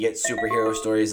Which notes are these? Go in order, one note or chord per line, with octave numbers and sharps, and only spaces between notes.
E5
F5
G4
A4